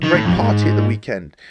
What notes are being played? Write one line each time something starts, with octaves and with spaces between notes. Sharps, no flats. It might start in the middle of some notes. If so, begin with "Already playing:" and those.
D#3
A2
F2
G#2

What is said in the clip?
great party at the weekend.